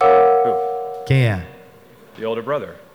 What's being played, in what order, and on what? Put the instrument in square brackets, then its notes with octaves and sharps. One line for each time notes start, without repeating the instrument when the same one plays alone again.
[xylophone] A#4 C#5 F5 F#5 D6 E6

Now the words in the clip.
Who? Quem é? The older brother.